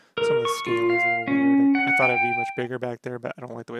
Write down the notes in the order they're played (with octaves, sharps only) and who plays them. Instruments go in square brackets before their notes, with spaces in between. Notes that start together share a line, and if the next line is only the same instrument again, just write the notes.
[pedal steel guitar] A#4
C#6
F4
F5
C#4
F#5
G5